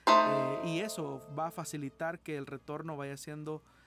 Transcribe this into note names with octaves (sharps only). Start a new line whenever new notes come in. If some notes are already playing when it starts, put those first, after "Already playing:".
A3 D#4 C5